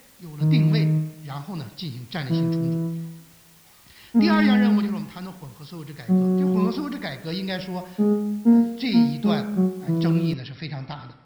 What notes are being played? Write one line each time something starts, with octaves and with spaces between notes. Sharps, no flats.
D#3
E3
A#3
G#3
F#3
G#3
A#3
A#3
G#3
F#3
E3